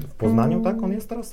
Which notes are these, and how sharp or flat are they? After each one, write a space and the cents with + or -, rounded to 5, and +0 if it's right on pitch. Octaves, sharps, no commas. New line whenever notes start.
A3 +45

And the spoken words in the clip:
w Poznaniu, tak? On jest teraz?